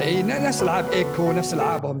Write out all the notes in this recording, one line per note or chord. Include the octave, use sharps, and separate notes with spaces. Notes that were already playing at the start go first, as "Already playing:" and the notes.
Already playing: D3 F#3 B4
D2
D2
E2 B4
A3
B4
A4
D3
B2 F#4
A3
A4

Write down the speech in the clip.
اي نفس العاب Ico نفس العابهم